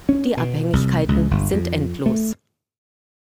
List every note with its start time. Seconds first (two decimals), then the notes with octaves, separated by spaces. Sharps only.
0.09 C#4
0.37 B2
0.73 C2
1.09 C#2
1.31 G1
1.53 F2
2.06 A3